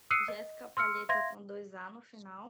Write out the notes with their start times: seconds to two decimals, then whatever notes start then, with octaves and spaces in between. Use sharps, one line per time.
0.10 D#6 E6 F#6 C7 C#7 D#7
0.28 D#5
0.77 C6 E6 F6 C#7
1.09 E5 F5 C6 G#6 A#6